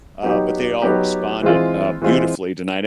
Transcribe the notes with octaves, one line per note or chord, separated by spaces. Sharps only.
F#3 B3 D#4 G4
F#3 B3 D#4 G4
E3 G#3 C4 F4
E3 G#3 C4 F4